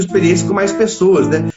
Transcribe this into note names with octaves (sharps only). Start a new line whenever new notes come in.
A2 E3 F4
E4
A2 E3 D4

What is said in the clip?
experiência com mais pessoas, né?